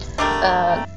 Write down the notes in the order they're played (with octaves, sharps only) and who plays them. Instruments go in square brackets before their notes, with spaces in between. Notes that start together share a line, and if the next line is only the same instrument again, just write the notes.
[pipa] A3 D4 G4 A#4 [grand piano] A#5 D6
[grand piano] A#5 D6
G5 A#5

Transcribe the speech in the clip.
呃，